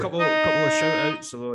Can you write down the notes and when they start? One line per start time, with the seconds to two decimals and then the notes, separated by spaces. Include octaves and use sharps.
0.19 D#4 D#5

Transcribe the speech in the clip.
couple couple of shout outs, although